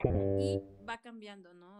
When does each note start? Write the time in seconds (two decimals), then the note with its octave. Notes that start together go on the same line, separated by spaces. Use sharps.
0.04 B2
0.09 F2
0.14 G2